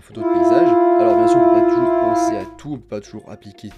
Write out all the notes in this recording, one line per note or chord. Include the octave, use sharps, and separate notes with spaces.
E4 F4